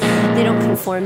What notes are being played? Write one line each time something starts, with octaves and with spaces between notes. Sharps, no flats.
A#2 F3 G#3